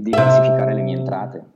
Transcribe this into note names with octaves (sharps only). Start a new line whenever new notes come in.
C3 E5